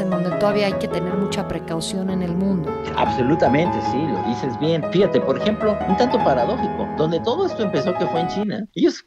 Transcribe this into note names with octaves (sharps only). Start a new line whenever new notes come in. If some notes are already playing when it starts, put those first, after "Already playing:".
Already playing: E3 C#5
E3 D#5
C#3 E5
F#2 D#5
E2 C#5
F#3 A4
E2 G#4
E2
F#3
A3
A3
D#2
D#2
C#3
D#2 A4
D#2
A5
A2 G#5
F#3
A2 G#5
A2 A5
G#2 G#5
F#3
G#5
F#3 F#5
G#2
E3 E5
G#3 D#5
E3 B4
B4
F#2 C#5
D#2 D#5
D#2 E5
D#2 F#5
G#5
D#2 G#5
A5
E2 G#5
G#3 G#5
E2 G#5
G#3
A3 G#5
A2
F#3
D#5
A2
D#5
B2 D#5
E5
B2 G#5
G#5
C#2 F#5